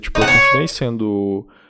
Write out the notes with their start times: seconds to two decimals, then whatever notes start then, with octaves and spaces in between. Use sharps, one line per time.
0.15 D#4
0.21 F#5
0.28 C#5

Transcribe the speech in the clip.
Tipo, eu continuei sendo